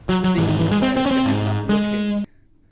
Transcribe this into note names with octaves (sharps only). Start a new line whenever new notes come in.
F#3
F#3
G#2 E3
D#3
E3
G#3
C4
C4
C#4
C4
G#2
G#3